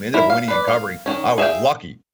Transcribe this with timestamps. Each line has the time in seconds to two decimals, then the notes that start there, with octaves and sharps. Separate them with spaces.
0.14 E4 A#4
0.30 F5
0.48 B4 D5
0.68 F5
1.06 D#3 C#4
1.38 G#4 E5 F5 G5